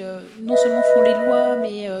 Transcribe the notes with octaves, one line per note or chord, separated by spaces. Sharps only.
B4 D#5 E5